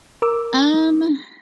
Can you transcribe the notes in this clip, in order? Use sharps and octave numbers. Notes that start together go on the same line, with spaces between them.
A#4 D6 E6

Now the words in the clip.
um